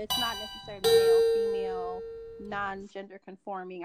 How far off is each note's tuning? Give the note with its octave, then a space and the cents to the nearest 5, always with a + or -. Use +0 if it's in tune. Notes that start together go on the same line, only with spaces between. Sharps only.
G5 +0 B5 +0
A#4 -35 G5 +0